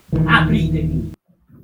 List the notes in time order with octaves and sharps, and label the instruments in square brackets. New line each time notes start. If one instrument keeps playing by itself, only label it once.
[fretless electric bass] D#1 C#2 D#3 E3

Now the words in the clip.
apritemi.